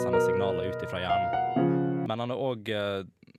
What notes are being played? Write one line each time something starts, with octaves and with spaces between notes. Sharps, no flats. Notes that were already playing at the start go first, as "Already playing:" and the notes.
Already playing: B2 F#3 B4 D#5
A#4
F5
F#5
C#3 F3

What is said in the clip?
sende signaler ut fra hjernen. Men han er òg eh,